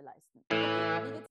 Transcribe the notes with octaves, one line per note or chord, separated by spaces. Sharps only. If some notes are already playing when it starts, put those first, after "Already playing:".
A2 E3